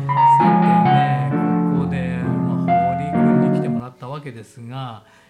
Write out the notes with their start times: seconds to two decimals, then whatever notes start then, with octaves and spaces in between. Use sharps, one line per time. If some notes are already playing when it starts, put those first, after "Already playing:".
Already playing: C#3
0.09 B5
0.17 A#5
0.40 F3 G#3 C#4 F4 G#5
0.62 G#5
0.85 C#3 F#5
1.31 F3 A3 D4
1.77 F2
2.22 C3 F3 G#3
2.67 F2 F5
3.13 D3 F#3 A#3 D#4